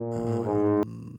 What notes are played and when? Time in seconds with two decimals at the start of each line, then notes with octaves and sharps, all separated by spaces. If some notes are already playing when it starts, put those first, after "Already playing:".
Already playing: A#2
0.44 G#2